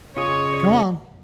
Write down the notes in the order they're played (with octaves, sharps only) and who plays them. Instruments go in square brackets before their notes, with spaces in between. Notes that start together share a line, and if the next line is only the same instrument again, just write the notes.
[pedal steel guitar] C#3 D#5 G#5 [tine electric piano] F4 G#4 [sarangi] C#5